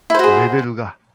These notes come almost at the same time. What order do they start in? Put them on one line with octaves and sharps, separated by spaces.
E4 C5 F#4 G#4